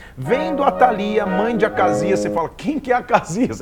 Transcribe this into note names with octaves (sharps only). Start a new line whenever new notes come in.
F#3 D#4 G#4 D#5 F#5
C#4 A#4 D#5
G#2 D#4 A#4 D#5 F#5
G#2
G#2 C#4 F#4 D#5 F#5